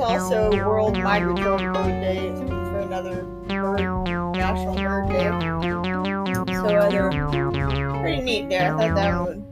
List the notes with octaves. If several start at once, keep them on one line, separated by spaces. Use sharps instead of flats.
F#3
G3
F#3
F3
G3
F#3
G3
F#3
F3
F#3
G3
F3
E3
F3
F#3
G3
F#3
F#3
F3
F#3
D3
C#3
C#3
C3
C#3
D#3
E3
F3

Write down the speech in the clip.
also World Migratory Bird Day for another bird National Bird Day. So uh, they're pretty neat there. I thought that one would